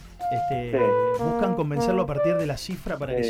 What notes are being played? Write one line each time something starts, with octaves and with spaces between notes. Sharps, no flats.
F5
B4
A#3
A#3
D5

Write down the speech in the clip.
Este, ¿Buscan convencerlo a partir de la cifra para que Sí.